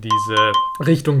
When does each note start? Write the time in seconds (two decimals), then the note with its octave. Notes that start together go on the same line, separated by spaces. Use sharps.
0.11 C6
0.37 C6
0.54 C6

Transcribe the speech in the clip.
diese Richtung,